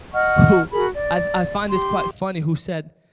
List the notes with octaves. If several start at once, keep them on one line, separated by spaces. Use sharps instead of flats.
D#5 F#5 C#6 F6
F#4 G#4 A#4 B5
D5
G4 C6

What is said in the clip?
who, I, I find this quite funny, who said,